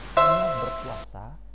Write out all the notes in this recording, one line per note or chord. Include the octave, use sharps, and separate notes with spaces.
C5 E5